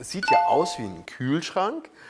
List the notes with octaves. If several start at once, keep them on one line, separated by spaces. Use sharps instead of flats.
F#6
A5
F5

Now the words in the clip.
Es sieht ja aus wie ein Kühlschrank